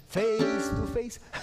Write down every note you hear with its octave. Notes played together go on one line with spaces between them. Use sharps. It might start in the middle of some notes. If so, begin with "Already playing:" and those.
E5
C#4 D4 G4